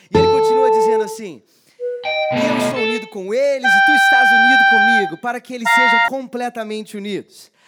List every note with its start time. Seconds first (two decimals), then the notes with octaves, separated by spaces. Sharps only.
0.15 A4
1.80 B4
2.05 D#5 G5
2.32 B2 A3
2.76 A4
3.64 G5
5.66 F5 A#5